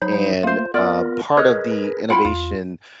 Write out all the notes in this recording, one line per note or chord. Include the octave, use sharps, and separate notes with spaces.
F#3 D#4 C5 B5
A3 A#3 F4 C5
B3 F4 A#4 D5
G#4 A#4 B4 C#5 D#5
E4 F4 F#5 G5 B5
E2 F4